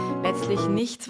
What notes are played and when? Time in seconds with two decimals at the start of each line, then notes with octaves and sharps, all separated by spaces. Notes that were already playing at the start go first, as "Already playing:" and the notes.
Already playing: B2 F#3 C6
0.09 C#4
0.25 A#3 C#6
0.41 A#2
0.57 E3 D6